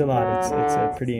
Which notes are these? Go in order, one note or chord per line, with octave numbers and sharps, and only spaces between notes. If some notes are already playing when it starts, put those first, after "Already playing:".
F#3
D3